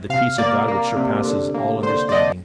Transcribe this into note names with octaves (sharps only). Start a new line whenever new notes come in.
C3 F5
A#3 D5
A#3
C3
D3
A#3
D3 C5
D5
D3 D#5